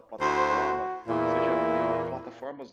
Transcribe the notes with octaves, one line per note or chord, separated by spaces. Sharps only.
D2 E4 F#4 C5
E2 A#2 E4